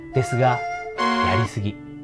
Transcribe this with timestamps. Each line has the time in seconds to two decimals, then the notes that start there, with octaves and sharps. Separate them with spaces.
0.13 F5
0.98 A#3 F#4 C#5 C6 C#6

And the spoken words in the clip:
ですが、やりすぎ、